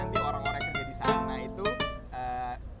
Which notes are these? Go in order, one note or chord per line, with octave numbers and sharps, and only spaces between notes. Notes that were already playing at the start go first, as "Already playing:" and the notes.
Already playing: A2 F#3 A3
E5
F5
F#5
F5
F3 A3 C4
D#5
D5